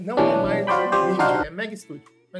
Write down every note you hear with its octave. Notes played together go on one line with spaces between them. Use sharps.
B2 E3 F#3 G3 C#4 D4
F4 F#4 C5 D5 G5 B5
F3 G3 C4 G4 C5
D4 D#4 F#4 C5 F5 F#5